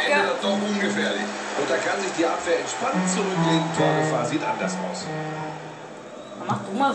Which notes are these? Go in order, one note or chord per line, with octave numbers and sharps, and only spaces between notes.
G#3
F#3
E3
D#3
F#3
D#3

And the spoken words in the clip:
Ende dann doch ungefährlich. Und da kann sich die Abwehr entspannt zurücklehnen. Torgefahr sieht anders aus. Mach du mal